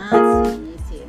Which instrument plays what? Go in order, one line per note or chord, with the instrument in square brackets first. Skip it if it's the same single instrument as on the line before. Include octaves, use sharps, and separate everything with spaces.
[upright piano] A#3 F4 G#4